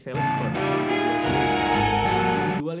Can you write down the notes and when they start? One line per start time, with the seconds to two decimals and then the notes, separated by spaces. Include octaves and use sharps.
0.15 E2 C#3 A5
0.55 G3 D#4 F4
0.88 G#4
1.22 C#2 F#2 F#4 A#4 F#5 G#5
1.72 G#1 G#2 A4
2.05 F3 G3 A#3 F#4